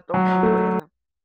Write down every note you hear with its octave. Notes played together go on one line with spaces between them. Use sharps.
F#3
A3